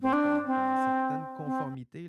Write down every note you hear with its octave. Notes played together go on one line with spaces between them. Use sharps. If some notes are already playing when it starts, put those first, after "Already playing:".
C4
D4
C4
C4